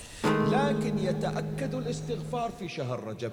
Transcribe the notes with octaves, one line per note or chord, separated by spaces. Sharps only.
A2 D#3 G#3 A3